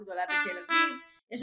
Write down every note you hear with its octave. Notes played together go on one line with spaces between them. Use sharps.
D4
E4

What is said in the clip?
גדולה בתל אביב, יש